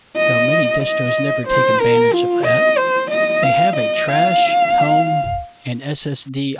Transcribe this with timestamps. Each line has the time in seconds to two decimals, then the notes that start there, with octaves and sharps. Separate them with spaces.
0.17 D#5
0.82 D#5
1.47 C5
1.80 A#4
2.13 F4
2.45 D#5
2.77 C5
3.10 D#5
3.43 F5
3.76 D#5
4.08 F5